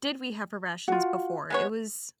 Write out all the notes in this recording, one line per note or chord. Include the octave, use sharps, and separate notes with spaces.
F4 F#4
G#3 B3 C#5